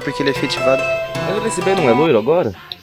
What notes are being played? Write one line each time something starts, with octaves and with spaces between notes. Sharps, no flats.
B4
F3
E5
C5
E3
E4
G4
B3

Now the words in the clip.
Porque ele é efetivado. Mas o Lance Ben não é loiro agora?